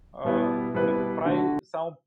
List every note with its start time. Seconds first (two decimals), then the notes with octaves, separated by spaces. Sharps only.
0.25 B2 G3 B3 E4 B4
0.74 B2 G3 B3 E4 B4
1.25 D3 A3 D4 F#4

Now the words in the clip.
а, ми го прави само